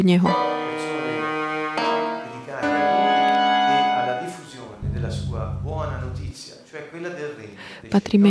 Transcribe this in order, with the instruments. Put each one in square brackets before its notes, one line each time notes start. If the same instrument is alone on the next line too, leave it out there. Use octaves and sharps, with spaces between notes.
[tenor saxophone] D#3 [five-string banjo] B3 D5 B5
[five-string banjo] A#3 E4
[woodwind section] G#3 C#4 G#4 [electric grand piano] D4 [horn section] B4 F#5
[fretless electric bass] F#1 C2